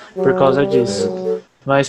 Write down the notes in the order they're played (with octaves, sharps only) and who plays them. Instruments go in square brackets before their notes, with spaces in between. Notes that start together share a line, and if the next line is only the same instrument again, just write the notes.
[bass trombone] F#3 [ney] G4
[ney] G#4
[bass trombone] G3
[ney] A#4
[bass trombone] F#3 [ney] A#4
[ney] A4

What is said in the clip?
Por causa disso. Mas,